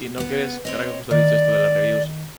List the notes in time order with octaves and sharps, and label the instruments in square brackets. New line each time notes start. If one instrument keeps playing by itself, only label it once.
[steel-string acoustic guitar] B3 F#5
C4 C#5 D#5
[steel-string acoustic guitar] D#3 [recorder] D5